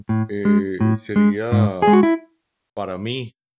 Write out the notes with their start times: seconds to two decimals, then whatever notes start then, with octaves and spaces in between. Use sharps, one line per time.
0.09 A2
0.45 G#3
0.81 A2
1.16 G#3
1.52 G#2
1.82 G#4
1.87 G#3
1.93 F#4
2.03 E4